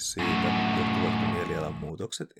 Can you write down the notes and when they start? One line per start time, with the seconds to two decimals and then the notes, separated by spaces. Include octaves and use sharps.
0.19 F#2 A2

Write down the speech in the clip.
siitä, johtuvatko mielialan muutokset